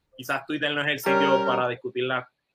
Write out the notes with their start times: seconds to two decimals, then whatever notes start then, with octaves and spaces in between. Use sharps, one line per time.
1.06 G3 C#4 A#4